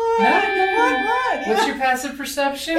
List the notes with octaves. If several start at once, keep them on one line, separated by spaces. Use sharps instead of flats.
G5 A6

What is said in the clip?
No, no, what? you- What? What's your passive perception?